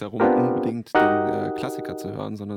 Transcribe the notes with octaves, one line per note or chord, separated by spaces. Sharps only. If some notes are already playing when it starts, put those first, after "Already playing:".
B3 C4 D4 F4 G4 A#4
D#4 F#4 G4 A#4 D#5 F#5